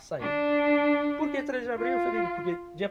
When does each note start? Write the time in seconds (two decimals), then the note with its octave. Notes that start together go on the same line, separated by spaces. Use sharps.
0.21 D4
1.77 F4